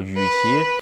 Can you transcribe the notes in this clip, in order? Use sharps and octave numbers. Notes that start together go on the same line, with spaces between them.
B4